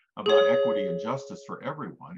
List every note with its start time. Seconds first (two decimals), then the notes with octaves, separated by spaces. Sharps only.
0.26 G#4 C#5